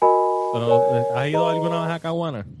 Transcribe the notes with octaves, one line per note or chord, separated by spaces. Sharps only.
F#4 A#4 D#5 G#5 B5
A#4 C#5 G#5
G#4 B4 D#5 A#5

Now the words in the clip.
Pero, eh, ¿has ido alguna vez a Caguana?